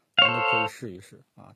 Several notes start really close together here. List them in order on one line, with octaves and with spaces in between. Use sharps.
F5 C#5 C5 A4